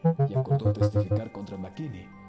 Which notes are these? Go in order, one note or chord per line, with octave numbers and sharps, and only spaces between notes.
E3
C#3
C3
C#3
G#2
G#2
G#2
G#2